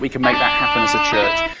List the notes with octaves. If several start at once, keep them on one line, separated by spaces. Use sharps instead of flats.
C#4
D4
D#4
E4